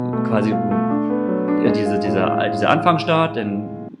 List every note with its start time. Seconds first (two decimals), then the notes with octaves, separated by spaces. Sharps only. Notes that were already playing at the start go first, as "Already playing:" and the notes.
Already playing: B2
0.13 A3
0.32 A3
0.52 F4
0.71 A3
0.90 D4
1.10 B3
1.28 F#3
1.48 D4
1.66 G#3
1.86 F4
2.06 A2
2.24 F4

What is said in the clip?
quasi äh, diese, dieser, dieser Anfangsstart, dann